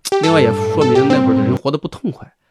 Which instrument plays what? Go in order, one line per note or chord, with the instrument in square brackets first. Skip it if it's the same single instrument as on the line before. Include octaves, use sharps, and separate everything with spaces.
[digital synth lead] G4
[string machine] G2 G3 [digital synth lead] A4
[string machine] A2 A3
[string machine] A#2 A#3 [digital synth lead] A4
[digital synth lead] G4
[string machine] G2 G3 [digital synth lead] C4